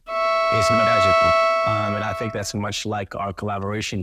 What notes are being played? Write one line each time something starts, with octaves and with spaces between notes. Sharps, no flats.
E5 C#6